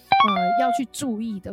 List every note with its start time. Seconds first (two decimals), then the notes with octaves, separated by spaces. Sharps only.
0.12 G5
0.20 C#6
0.28 D6
0.36 F5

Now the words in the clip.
呃要去注意的。